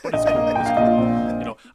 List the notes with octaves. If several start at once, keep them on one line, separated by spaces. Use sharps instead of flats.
A#1 D#5
D#5
A#2 A#3
A#1 G5
F5
A#2 A#3 D#5
F4
A#1 C4
A#2 A#3